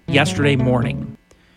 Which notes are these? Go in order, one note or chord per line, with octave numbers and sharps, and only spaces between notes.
G#2 E3
F#3
G#2
A3
D2 A3
C#3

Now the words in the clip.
yesterday morning